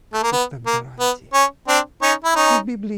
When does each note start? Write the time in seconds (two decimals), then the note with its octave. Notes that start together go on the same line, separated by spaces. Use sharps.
0.13 A3
0.23 A#3
0.32 B3
0.66 A#3
1.00 B3
1.34 C#4
1.68 C4 D4
2.02 C#4 D#4
2.25 E4
2.36 C#4 D#4